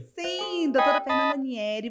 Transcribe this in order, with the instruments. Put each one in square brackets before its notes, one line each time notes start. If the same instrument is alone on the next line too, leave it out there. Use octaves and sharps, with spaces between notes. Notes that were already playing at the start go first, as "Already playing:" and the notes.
[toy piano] C5 E5
F#4 A4 G#5
[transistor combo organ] D#5 G#5 B5 [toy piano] G5 E6
[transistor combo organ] D#5 A5 B5